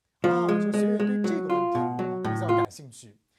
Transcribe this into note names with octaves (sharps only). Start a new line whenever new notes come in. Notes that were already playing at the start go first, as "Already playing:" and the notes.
F3
G#3
G#3
G#3
F#3
F4
B2
F#3
A2
F4